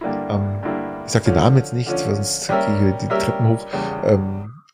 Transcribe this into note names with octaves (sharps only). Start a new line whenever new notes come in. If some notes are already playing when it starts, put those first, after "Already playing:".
G2 D3 G3 A#3 E4
G2 D3 G3 A#3 E4
D3 F3 C#4
D3 F3 C#4
G3 C#4 G4 A#4 E5
G3 C#4 G4 A#4 E5
E2 C#3 G3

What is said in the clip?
ähm, ich sag den Namen jetzt nicht, sonst gehe ich hier die Treppen hoch, ähm,